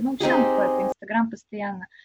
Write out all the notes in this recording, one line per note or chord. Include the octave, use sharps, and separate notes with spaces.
C4 D#4 G4 G#4